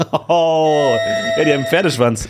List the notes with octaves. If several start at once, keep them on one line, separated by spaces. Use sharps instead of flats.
E5 A#6